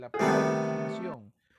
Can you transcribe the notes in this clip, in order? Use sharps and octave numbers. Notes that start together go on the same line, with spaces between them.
G#4
C3 D#3 G3 A3 B3 A4